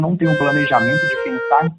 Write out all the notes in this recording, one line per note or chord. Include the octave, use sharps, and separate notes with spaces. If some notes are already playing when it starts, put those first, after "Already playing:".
C5
C5
A#4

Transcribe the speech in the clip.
não tem um planejamento de pensar